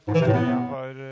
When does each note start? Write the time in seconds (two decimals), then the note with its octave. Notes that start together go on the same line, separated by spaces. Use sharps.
0.08 G#2
0.14 E3
0.21 C3
0.27 A2
0.34 B3